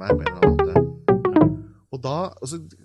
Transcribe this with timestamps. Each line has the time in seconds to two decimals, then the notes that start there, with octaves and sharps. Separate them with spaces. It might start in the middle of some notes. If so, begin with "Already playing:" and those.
0.10 D#2 D3 F3 B4
0.26 A#4
0.42 D#2 D3 F#3 G#4
0.59 G4
0.75 E2 C3 E3 G#4
1.09 C2 A#2 F#3 G4
1.25 F#4
1.36 D#4
1.41 A#1 G#2 D#3 F#3 E4